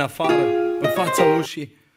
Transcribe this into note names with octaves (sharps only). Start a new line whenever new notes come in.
G4
F4 G#4
D#5
C#5
C5
G4 A#4